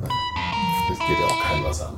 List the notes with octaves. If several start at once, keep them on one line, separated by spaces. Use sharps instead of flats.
B5
F2
A#4
E4